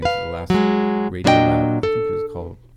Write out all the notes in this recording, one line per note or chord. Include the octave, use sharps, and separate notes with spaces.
B4 F5
F#3 G#3
A#2 F#3 D4 B4 D#5 G5
A4